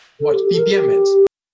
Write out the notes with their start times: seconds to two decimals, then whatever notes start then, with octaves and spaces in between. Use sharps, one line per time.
0.21 A4
0.33 G4
0.46 G4
0.54 A4
0.59 A#4
0.72 G4